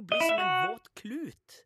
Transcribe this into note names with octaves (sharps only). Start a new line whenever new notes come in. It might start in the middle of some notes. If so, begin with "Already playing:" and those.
D#5
E4
E5
F#4